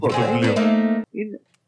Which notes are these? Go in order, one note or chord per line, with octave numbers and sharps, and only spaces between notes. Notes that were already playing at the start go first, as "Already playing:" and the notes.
D3 C4 G#4
D4 C#5
A3 A#3 D#4